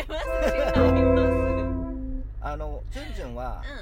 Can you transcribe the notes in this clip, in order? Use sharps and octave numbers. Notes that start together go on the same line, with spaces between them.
E4 C5
F2 C4 B4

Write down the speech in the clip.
違います違います。あのチュンチュンは、